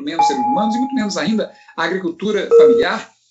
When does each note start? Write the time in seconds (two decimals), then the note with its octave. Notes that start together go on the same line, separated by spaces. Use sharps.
0.19 G#5
2.51 A#4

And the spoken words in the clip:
menos seres humanos, e muito menos ainda a agricultura familiar.